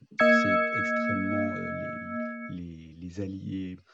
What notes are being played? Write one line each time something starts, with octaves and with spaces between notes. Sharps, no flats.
A#3 D#5 E6 G#6 C#7